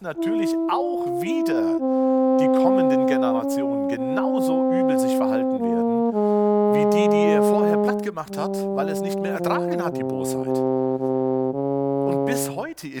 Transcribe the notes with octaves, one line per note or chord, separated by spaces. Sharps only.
E4
F4
E4
C4
C#4
C4
A#3
G#3
G3
F3
C3
C3
C3
C#3